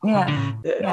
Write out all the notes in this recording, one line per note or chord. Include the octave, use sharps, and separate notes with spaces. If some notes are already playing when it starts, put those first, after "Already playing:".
C#3
A#2 D3
A2 C#3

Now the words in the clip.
Ja. Äh, ja.